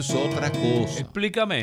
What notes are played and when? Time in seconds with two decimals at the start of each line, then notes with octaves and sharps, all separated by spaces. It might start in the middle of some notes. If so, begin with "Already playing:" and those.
Already playing: C#3
0.09 A#2 A#3 E4
0.31 G#2 D#3
0.46 B2
0.54 A#3 E4
0.61 E3
0.75 D#2 E3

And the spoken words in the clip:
es otra cosa. Explícame